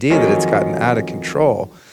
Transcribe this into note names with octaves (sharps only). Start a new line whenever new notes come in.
F2 D#3 F#3 G#3 C#4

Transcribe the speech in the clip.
that it's gotten out of control.